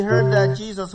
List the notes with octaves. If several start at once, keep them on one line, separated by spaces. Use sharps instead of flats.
B2
C3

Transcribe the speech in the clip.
heard that Jesus